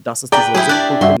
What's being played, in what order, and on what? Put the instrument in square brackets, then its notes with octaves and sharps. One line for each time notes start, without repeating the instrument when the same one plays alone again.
[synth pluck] G#4 D5 A#5 [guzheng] B4 G5
[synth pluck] F#3 [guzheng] E4 G4 G#4
[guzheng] D4 D5 [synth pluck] F#6
[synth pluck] G2 F#4 E5 [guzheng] C6